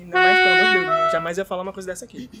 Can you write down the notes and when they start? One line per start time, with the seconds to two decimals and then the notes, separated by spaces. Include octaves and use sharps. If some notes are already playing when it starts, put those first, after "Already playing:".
0.15 F#4
0.89 E5